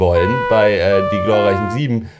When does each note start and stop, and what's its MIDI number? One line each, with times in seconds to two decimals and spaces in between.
0.16 0.69 71
0.92 1.29 74
1.31 1.75 65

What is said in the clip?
wollen bei äh, die glorreichen Sieben.